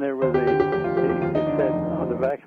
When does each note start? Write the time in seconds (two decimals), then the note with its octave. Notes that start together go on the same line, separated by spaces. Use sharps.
0.22 D#2 C5
0.34 G4
0.47 D3 G4
0.60 G4
0.72 F1 G4
0.84 F4
0.97 F3 G4
1.09 G4
1.22 D#2 F4
1.35 D#4
1.47 D3 D4
1.60 D#4
1.73 F1
1.98 F3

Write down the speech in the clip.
there was a, it, it said on the back